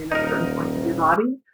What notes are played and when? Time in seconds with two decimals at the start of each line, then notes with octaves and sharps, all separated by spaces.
0.12 D#1 D#4 A#4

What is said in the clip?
in at certain points of your body.